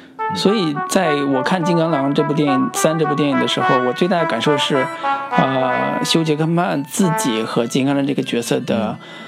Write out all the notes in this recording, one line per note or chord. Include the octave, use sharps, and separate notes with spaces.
A4
G4
F#4
F#4
D4
D4
E4
E4
F#4
G4
F#4
E4
F#4
E4
D4
E4
C#4
B3
B3
A3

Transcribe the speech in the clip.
所以在我看《金刚狼》这部电影三这部电影的时候，我最大的感受是，呃，休·杰克曼自己和金刚狼这个角色的，